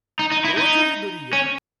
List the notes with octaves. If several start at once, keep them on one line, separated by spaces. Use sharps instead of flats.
D#4
D#4
E4
D#4
C#4